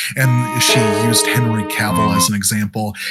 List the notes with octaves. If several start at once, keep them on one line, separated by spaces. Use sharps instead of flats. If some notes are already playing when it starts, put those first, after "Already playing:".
D#4
G#4 A4 E5
F2 C5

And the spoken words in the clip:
And she used henry cavill as an example.